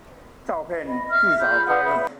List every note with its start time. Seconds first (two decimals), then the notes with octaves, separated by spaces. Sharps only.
0.87 D#5 B5
1.08 E5 F6
1.39 F4 G#4 B5 G6
1.66 B4 F5 F#5 D#6
1.84 E5 B5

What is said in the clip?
照片至少拍了